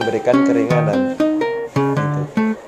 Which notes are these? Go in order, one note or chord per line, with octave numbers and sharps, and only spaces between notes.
G5
C#4
D#3
C4
D#4
A#4
C#3
D3
A3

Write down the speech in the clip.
memberikan keringanan itu